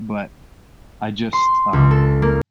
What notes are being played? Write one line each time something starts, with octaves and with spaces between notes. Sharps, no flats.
C6
C#2
A4
A#3